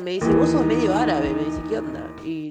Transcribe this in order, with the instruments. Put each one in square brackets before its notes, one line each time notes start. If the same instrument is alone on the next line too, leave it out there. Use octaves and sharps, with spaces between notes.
[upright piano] D#2 E3 [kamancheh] D#4